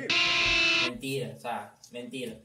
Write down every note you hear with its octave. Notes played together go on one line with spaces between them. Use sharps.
E4 F4